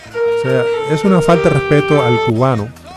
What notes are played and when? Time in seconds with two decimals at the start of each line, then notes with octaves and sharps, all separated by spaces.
0.14 A#4
0.43 A#4
0.73 A4
1.03 A#4
1.32 G4
1.92 A4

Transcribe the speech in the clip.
O sea, es una falta de respeto al cubano